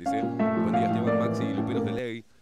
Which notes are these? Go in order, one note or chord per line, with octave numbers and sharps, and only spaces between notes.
C#4 F5
A#2
A3 E5
F3
A2 F5
A2
A#3 D5
E3
C#4
A2
A#3